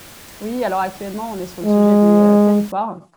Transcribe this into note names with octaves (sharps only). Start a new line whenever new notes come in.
G#3